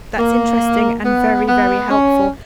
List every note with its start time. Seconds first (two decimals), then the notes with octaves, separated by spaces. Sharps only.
0.18 A#3
1.04 B3
1.48 B3
1.90 C#4